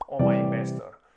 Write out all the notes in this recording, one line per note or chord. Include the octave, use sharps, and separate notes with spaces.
C3 E3 G3 D5